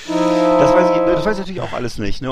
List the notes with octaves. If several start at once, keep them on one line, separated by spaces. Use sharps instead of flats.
F3 D#4 E4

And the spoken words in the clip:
Das weiß ich, ne, das weiß ich natürlich auch alles nicht, ne?